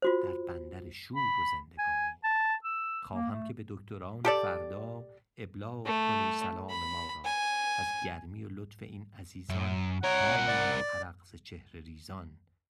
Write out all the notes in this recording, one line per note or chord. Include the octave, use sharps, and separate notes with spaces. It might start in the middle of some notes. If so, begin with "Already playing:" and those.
F4 F#4 C5
B5
G#5
A5
E6
A#3
A3
G4 A4 D5
A3
B5
G#5
F#2
C2 A#4 C#5 F#5
D5